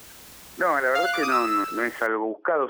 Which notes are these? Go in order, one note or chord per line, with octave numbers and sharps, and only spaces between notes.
F5
F#6
D6
D#6
E6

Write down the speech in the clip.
No, la verdad que no, no, es algo buscado.